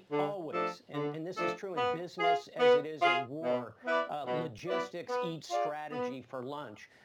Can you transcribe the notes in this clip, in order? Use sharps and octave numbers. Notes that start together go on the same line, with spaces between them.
D3
F3 A3 D4 A4
D3
F3 A3 D4 A4
B3
F4 G#4
B3
F4 G#4
B2
B3 E4 B4 D5
B2
B3 E4 B4 D5
B3
F4 G#4 D5
B3